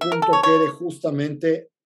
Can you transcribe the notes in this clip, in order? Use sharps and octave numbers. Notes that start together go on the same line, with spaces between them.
E5
A#4
A4
C#5
C#5